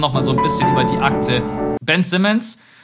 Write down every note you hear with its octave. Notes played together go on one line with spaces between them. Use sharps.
F#2 D3 F3 A3 C#4
B5
F#2 D3 F3 A3 C#4 A5
C#2 B2 A3 D4
B2 A3 D4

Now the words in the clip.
nochmal so ein bisschen über die Akte Ben Simmons.